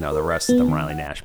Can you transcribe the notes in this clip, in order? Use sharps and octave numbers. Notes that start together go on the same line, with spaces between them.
A#4
A6
B3
D#3
F#5